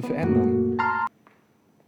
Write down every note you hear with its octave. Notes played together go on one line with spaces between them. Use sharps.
B3
F#2 A#2 A3 A#3 F#4
A5 A#5 C6 F6